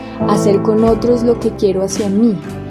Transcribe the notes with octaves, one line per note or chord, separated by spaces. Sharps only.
A2 E3 A3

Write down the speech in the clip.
hacer con otros lo que quiero hacia mí.